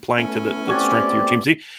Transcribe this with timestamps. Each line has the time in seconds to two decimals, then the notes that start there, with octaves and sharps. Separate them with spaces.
0.18 A3 B3 C#4 E4
0.67 C4 F#4 G4 C#5 D5 G#5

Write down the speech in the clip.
playing to the, the strength of your team. See,